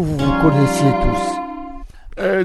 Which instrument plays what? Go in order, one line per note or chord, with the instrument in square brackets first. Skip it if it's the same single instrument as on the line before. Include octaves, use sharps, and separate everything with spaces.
[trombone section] F3 G3 [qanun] C#4 [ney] D#4 [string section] F4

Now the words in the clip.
vous vous connaissiez tous? Euh,